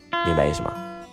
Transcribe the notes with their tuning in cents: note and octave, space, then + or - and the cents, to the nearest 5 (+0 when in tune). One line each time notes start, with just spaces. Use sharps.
F4 -35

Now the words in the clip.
明白意思吗？